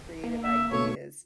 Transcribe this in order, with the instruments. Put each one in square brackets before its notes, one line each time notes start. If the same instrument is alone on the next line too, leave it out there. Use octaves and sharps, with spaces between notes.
[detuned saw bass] A#3
[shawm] E5
[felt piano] B2 A3 [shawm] C#5